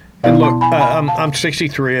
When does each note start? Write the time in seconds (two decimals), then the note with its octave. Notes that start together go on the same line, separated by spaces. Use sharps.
0.24 B2 B3 E4 D5 F5
0.42 A5 C6
0.61 G#5 B5
0.80 G#5 B5
1.08 F5 A5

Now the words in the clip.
and look, I'm I'm 63.